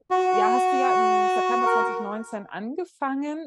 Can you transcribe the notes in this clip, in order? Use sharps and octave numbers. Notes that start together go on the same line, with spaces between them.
F#4
A#4